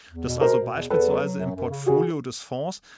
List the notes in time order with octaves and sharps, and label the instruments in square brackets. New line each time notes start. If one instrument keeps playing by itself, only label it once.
[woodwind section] E2
B2
[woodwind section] B2 [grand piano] A#4 C5
[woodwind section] B2
E2
[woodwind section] E2 [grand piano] A4 B4
[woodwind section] F#3
F#3
F#2
F#2
C#3
[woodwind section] C#3 [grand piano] F#4 G#4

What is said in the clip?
Dass also beispielsweise im Portfolio des Fonds